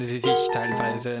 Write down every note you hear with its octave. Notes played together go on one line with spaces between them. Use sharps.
F#4 G#4 A#4 F#5
A5 A#5
B2 G#3 B5